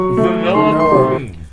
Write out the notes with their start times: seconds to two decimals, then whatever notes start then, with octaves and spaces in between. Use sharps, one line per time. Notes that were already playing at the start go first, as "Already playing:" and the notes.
Already playing: F#3 C#6
0.17 A3
0.55 D#3 C6
0.80 C6
0.92 C3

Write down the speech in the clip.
Vanilla, Vanilla. cream.